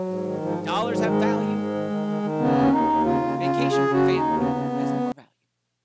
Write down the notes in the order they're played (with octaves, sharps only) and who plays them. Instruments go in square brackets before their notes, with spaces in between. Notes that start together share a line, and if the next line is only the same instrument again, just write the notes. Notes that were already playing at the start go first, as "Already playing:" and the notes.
Already playing: [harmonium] F#3
G#2
D#3
G#2 F3
G#2
F3
G#2
D#3 F#3
G#2 G#3
D#3
G#2
G#2
D#3
D#3
D#3
D#3
C#3 B3
D#2
C#4
D#2 D#4
D#2
C#3 F4
C#3
C#3 F4
C#3
C#3 G#4
C#3
F#4
D#2
D#4
D#2
C#3 B3
C#3
C#3